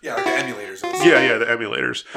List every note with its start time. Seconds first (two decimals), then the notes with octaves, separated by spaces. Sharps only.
0.17 G4
0.26 E4 F#4
0.84 F4
0.93 F#4
1.00 F4 G4
1.16 D#4 F4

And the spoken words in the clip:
yeah, like the emulators of this. Yeah, yeah, the emulators.